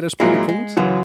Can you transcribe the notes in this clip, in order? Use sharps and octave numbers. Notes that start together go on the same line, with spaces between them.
A#1 A#2 F#3 G#3 A#3 E4
G#3
F#2 C#3 E3 F#3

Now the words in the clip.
der springende Punkt.